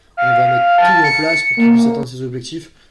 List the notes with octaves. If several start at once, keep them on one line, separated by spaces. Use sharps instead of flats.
F5
A5
C#7
A#3